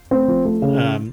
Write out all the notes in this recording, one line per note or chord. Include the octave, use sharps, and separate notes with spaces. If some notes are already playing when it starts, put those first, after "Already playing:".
A3 C4
F3
A3
C#3